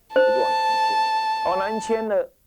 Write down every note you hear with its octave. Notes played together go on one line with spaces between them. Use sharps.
C5 A5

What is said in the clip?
一直往南迁。往南迁呢，